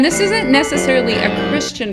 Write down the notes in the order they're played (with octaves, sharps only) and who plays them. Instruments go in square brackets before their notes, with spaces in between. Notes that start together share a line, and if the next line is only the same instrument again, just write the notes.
[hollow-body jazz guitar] A2 E3 [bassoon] G3 [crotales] F#6 C7 C#7
[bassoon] A4 [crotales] D6 B6 F#7
[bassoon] F2 [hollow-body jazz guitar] F#3 F4 G4 [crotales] C7
[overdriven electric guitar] G#2
[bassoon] C2 [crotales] D6 G6 F#7